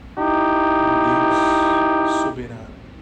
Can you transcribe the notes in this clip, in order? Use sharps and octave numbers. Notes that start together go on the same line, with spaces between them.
D#4 E4 G4